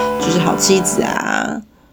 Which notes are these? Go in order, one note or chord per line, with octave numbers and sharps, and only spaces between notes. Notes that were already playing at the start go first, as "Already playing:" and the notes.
Already playing: D2 B4
D3 G3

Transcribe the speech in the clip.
就是好妻子啊。